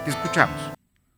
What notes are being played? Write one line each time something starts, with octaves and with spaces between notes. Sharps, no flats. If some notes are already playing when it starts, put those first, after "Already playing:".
Already playing: A2 E3 C4 E4 D5
E2 A4
C5
D3 E5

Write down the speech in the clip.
Te escuchamos.